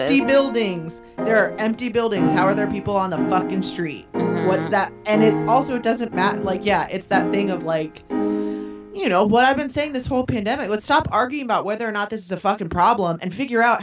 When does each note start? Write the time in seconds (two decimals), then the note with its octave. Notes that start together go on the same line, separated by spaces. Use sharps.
0.19 A#3 F4 A#4
1.18 F3 C4 G#4 C5 D#5
2.16 C3 D#3 C4
3.16 C3 F3 C4 D#4 G#4
4.14 A#2 G#3 F4 A#4
5.13 D#3 A#3 G#4
6.12 C3 F3 G#3 C4
7.11 F3 C4 D#4 G#4
8.10 G#3 C4 D#4